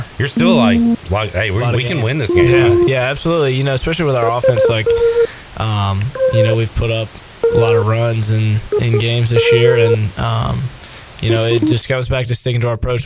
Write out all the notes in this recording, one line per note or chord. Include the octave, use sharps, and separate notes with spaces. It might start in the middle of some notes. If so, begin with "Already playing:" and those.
A#3
F4
A#4
C5
C5
A#4
A#4
C5
A#4
G#4
G#4
A#4
F4
F4
D#4